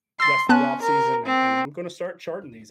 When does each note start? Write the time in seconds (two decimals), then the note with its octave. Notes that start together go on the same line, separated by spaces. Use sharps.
0.20 C6 E6 A6
0.49 B3 C#4 A5 F#6
0.82 A#4
1.26 C4